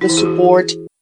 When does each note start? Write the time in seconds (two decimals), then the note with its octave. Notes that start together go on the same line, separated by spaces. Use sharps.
0.01 E4
0.09 E3
0.17 G#4
0.25 F#4